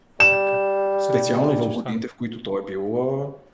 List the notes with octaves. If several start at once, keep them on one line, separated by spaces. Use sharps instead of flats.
G3 E7